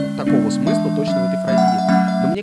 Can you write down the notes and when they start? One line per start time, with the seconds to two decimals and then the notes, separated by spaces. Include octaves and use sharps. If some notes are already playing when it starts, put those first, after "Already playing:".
Already playing: D3 G#3 C#4 D5
0.27 D3 G#3 B3 D4
0.67 E3 G#3 D4 E5
1.07 F#3 C#4 E5
1.47 F#3 A3 C#4 E5
1.58 F#5
1.68 F#5
1.78 E5
1.88 F#3 A3 C#4 F#5
2.08 E5